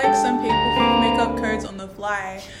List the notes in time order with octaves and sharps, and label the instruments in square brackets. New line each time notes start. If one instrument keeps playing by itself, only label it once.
[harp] G#3 D4 G4 [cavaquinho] A4 G5
[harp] D2 [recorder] A#5
[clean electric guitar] A#3 C4 [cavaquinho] B4 F5 D6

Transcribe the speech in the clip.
like some people make up codes on the fly